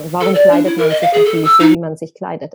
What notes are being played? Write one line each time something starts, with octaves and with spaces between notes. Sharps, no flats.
A4
D5
D4
E4
A#4
D#5
F5
G#4
A4
E6
D#4